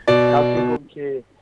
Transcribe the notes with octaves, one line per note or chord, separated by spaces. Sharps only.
B2 D5
B2